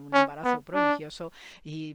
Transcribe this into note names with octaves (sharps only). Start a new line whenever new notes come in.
C#4
B3
D4